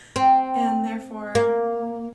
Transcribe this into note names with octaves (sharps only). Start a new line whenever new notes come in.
C4
A#3